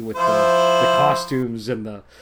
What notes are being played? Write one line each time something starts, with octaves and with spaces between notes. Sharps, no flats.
F3 E4 C5